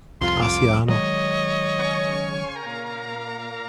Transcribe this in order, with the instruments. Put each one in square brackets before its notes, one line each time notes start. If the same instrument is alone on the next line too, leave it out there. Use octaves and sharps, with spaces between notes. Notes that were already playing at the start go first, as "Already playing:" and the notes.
[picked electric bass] C2 F2 [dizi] F4 [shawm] C6
[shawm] D6
[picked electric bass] D#3 F#3 G#3 [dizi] C#5 [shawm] D#5